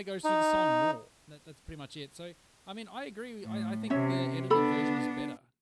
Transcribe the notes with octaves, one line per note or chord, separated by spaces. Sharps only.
D#4
A2
C3 C#4 C#5 E5
B3 D4 A4 B5